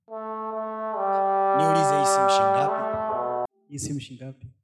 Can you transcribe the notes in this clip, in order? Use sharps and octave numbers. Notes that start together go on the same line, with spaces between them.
A3
A3
G3
A3
B2